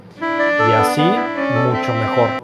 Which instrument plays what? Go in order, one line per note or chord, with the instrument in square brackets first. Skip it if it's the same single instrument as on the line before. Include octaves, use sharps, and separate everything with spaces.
[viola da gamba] D4 [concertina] E4
[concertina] D5
A4
B3
B3
E4
[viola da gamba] C#4 [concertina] D5
[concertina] A4
[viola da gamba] C4 [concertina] E5
[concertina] E5
E5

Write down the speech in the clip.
Y así, mucho mejor.